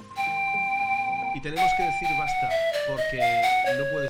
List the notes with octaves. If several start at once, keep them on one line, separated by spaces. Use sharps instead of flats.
G5
F#5
G5
G5
F#5
E5
D5
D#5
F5
F#5
C#5